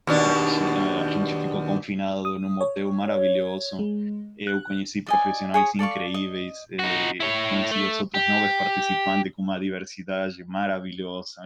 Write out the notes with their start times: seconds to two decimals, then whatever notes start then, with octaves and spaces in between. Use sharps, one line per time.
0.07 D#2 B2 D4
2.25 D#6
2.61 C#5
3.79 G#3
4.47 F#6
5.07 D5 D#5 G#5
5.54 G#4 C#5 D#6
5.79 A4 D5 F5 C#6
6.14 D#5
6.79 D#4 F#4
7.20 E4 C#5
7.71 A3
8.14 G4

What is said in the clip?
a gente ficou confinado num motel maravilhoso. Eu conheci profissionais incríveis, eh, conheci os outros novos participantes com uma diversidade maravilhosa.